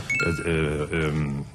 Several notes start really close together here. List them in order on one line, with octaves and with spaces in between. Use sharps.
C#7 E7 F6